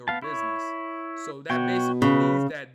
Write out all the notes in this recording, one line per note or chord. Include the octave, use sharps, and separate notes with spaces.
B3 F5 A5
E4 C#5
B2 F#4 C#5 G5
C#3 B4